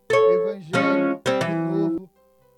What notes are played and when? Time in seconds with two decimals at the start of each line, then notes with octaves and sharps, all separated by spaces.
0.10 A4 C#5
0.73 F3 G#3 C#4
1.26 G3 C4
1.41 E3